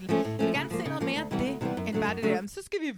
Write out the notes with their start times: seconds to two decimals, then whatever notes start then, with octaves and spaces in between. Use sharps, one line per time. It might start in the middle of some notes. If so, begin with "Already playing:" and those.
0.09 F3 A3 C#4
0.25 A2
0.39 F3 A3 C#4
0.55 C#3
0.71 F3 A#3
0.85 C#3
1.01 F3 A#3
1.16 D2
1.31 C3 E3 G3 B3
1.46 D2
1.61 C3 E3 G3 B3
1.77 F#2
1.92 C#3 F#3 A3 D4
2.06 F#2
2.22 C#3 F#3 A3 D4